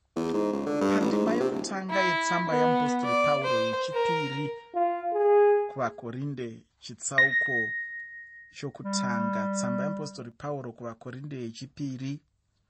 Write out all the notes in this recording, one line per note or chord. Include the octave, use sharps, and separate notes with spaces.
E2
G#2
C#2
D3
G2
A1
G#2
A#1
C3
D1
E4
B3
D5
C5
A#4
F4
G#4
A#6
G3